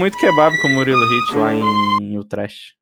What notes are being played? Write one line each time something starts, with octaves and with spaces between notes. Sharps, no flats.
B5
B6
D#6
D3
C6